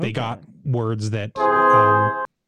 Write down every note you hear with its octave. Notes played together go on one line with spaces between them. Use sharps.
C3 E3 G#4 C5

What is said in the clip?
they got words that um